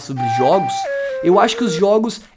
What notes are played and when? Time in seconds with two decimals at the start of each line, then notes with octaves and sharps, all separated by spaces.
0.18 G5
0.52 G5
0.86 C#5
1.09 C5
1.31 A4
1.54 A#4